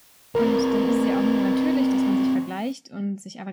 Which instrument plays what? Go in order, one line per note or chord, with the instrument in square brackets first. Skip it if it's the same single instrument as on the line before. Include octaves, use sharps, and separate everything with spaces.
[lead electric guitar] E3 C4 [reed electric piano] A#4